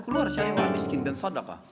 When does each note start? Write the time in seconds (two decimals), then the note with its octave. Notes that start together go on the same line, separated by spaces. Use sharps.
0.11 C#2 D4 C#5 F#6
0.37 D3 G#3 D#5 F#5 G#6
0.57 F#2 A2 D3 C4 C#4 G4 D5 E5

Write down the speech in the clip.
keluar cari orang miskin dan sedekah,